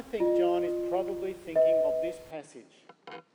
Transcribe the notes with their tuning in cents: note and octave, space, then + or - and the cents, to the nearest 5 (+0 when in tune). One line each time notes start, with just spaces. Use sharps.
F4 +0 D#5 -35
B4 +0 D#5 +45